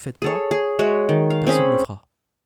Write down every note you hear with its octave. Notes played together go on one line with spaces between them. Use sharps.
G#4 A4 C#5
G#4
G#3 F#4 C#5 E5
D#3
F5
C4 C#4 G#4 B5